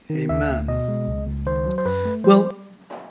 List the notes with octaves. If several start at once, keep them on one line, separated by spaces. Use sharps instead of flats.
D#3
D2 E5
D2
B2 D#5
G#3
C#2
C#2
D#3 C5
F#3
C5
F#2 B4
A3
F3 C5